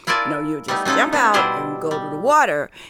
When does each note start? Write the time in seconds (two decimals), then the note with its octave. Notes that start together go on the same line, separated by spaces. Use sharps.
0.07 E4 F4 A#4 D5 G#5 A5
0.68 G3 A3 B3 D#4
0.85 A3 C#4 D#4 F4 A4
1.13 B3 C#4
1.34 B2 G3 D4 E4 C5 G#5
1.91 G3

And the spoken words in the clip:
You know, you just jump out and go to the water.